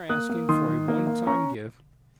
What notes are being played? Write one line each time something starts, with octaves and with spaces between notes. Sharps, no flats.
A#3 D#6 F#6
A#3
D#3 C6 D#6
D#3
A#3
A#3
C#4 A#5 C#6